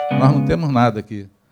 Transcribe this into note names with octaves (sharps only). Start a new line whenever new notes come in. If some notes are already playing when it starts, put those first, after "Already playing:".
Already playing: D5 F#5
C#3 G#3 B3